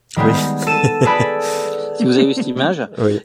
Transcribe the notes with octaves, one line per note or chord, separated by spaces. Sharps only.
D#3 G3 G#3 B3
A4 D#7 E7
G#4 A4 B4 D5 B5